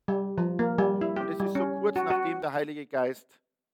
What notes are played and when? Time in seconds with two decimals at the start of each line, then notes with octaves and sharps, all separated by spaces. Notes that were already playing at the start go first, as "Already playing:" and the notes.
0.08 G3
0.38 F3
0.59 A#3
0.78 G3
1.01 E4
1.16 G4
1.40 G3
1.55 C#4
1.96 F#4
2.10 F#4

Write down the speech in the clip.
Und das ist so kurz nachdem der Heilige Geist